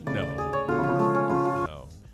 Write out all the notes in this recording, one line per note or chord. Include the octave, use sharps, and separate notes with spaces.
A2 C#3 D5
D5
G#4
C#5
B2 D3 F4
C#3 F3
F4
C#3 F3
F3 G#3 A3
C#4
C#3 F3 F4
F4